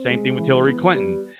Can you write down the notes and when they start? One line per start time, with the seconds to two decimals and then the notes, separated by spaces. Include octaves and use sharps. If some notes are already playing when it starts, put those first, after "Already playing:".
Already playing: C4
0.09 G#3
0.38 E3
0.66 B3
0.94 G3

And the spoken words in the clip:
same thing with Hillary Clinton.